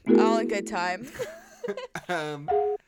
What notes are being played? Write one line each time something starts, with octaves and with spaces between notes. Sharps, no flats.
A3 B3 E4 F#4 G#4 A#4
G#4 F5 F#5